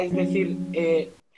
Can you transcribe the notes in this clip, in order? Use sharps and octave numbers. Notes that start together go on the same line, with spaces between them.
F3 F#3 C#4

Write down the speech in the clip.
es decir, eh,